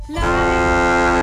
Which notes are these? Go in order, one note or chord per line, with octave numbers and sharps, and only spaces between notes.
F2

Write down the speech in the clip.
like